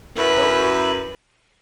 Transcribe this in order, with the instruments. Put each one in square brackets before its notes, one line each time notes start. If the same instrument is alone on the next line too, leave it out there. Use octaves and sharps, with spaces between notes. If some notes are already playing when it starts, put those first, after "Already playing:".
[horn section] F#2 [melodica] E4 [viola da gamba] B4